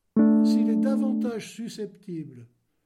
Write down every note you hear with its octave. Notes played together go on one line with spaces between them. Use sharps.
A3 D4